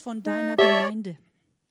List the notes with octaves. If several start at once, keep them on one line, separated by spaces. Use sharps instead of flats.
D#4
G4 C#5 D5 E5 A5